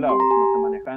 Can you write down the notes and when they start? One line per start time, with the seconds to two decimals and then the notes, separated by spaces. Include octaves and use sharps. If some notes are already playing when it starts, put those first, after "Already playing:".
Already playing: C4
0.09 G4 C6
0.20 A#5
0.31 G4 G#5